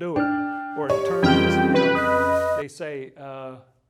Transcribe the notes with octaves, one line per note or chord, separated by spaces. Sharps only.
D4 G5 F6
G4 C#5
F2 C#3 E3 G3 F4 G5 F6
B4
D#5 D#6 F#6